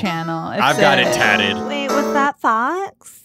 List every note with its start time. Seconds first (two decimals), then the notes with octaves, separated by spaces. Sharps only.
0.05 E4
0.69 B3 D#4 D#5
1.03 A#2 B3 D#4
1.19 F#3 A3 C4 D#4 F#4
1.89 G3 A3 D#4 E4 A4 C#5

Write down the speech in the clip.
Channel. It's I've got a- it tatted. Wait, was that Fox?